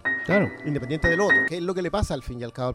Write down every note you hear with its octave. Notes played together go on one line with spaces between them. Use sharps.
A#6
B6
A#6
A#6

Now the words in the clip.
Claro. independiente del otro, que es lo que le pasa al fin y al cabo al